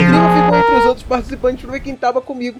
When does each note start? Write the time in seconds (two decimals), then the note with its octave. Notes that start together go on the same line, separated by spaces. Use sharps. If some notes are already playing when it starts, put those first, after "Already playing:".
Already playing: F3
0.12 G#4
0.51 A#4